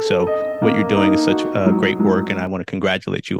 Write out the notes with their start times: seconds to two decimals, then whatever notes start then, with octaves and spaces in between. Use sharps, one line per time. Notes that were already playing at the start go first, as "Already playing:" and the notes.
Already playing: A4
0.27 D#5
0.62 A#3
0.96 D#4
1.31 F#4
1.66 F#3
2.00 F#3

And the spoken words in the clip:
So what you're doing is such uh, great work, and I want to congratulate you